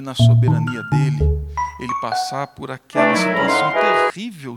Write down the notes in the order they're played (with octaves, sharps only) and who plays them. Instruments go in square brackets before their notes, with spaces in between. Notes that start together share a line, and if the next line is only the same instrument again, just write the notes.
[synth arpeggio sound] A#2
D#3
F6
D3
D2
B5
C#6
F#5
[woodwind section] E3 A3 D4
D#3 F#3 E4
E2 A2 G3 C#4 A#5 B5
A2 D#4 F5 F#5 C6
G#3 E4 F#4 G#4 A#4 B4